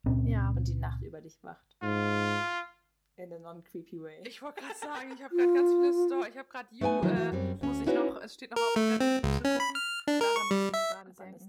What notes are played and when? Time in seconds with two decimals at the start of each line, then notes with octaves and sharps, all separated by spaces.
0.06 C#2 A#2 C4 C#4
1.83 G#2 F4
5.32 F4
6.81 A3 B3 B4 G5 G#5
7.02 D3 D#3 F3 F#3 A3 E4
7.17 E3 F#4
7.32 F#2 G3 C4
7.61 D2 C#4
7.86 C#4 D#4 E4 F#4 B4 C#5
8.56 A#4
8.76 A3
9.00 C4
9.23 C#2
9.44 C#4
9.60 B5
9.75 F6
10.08 D4
10.21 A#4
10.36 C#6
10.51 G3
10.74 E5